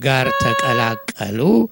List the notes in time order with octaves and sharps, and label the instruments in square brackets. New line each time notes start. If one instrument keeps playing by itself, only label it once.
[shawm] C#5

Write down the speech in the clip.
ጋር ተቀላቀሉ።